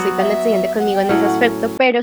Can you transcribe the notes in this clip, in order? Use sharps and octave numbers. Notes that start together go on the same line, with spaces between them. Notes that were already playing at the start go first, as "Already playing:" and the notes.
Already playing: F#3 B3 F#4
F#5
E5
F#5
G5
A2 F#3 C#4 F#5
F#5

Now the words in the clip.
soy tan exigente conmigo en ese aspecto, pero